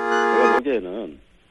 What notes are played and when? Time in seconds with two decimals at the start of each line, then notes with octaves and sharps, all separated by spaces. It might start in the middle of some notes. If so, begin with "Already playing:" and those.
Already playing: A#3 F4 G#4
0.11 F#6
0.43 D#6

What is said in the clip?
제가 보기에는